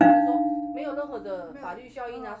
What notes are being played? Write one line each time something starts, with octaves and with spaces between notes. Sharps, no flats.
D4 D#4 F5